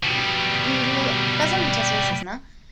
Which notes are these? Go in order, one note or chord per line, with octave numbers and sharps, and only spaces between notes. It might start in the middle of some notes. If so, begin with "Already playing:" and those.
B2 G3